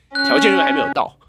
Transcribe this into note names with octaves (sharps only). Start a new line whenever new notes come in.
C#4 F#6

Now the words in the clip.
条件因为还没有到，